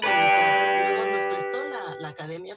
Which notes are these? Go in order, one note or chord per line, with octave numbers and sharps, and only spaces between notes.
G4 B4